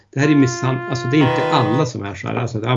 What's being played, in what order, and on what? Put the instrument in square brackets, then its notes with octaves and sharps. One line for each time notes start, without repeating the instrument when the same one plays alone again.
[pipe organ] F4
[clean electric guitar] D#3 [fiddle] B4